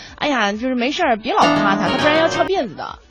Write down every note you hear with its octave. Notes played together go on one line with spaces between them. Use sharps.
E3 B3 D4 A4 F5 A#5
G#3
F#3 G#4 A#4 C#5
A#2 F#3 B3 B4 G5 G#5
C5 D5
D#4 C5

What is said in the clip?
哎呀，就是没事儿，别老夸他，他不然要翘辫子的。